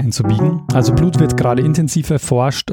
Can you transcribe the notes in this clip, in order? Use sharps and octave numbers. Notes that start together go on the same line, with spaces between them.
E3 G3
D3 F#3
B2
A2
B2
B2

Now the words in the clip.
einzubiegen. Also Blut wird gerade intensiv erforscht.